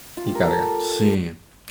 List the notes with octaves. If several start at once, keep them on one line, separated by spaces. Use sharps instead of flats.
F4
G4
A#4
A4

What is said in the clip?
y carga. Sí.